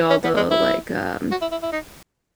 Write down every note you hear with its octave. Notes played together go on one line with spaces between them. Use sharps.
C#4
B3
G#3
E4
F#4
E4
E4
E4
D#4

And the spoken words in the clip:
all the like um